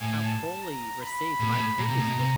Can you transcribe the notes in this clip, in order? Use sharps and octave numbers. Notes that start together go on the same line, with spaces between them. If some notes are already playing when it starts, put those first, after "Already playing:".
Already playing: A2 G#5
A5
A#5
B5
A2
A#2
A2
A#2 A#5
C3
A2
B2
C3